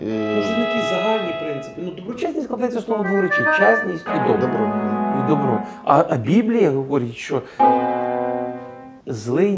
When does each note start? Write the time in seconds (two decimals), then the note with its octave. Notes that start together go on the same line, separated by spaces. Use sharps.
0.14 G#4 E5
2.89 G#3
3.03 G4
3.30 D5
3.46 D#4
3.60 D5
4.06 F#3 G#3 A3 B3 G#4
7.60 B2 C4 A4 B4 G#5